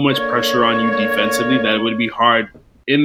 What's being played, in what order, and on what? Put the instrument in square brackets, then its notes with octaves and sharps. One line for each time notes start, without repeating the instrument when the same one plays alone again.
[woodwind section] D3 A#3 A#4 C#5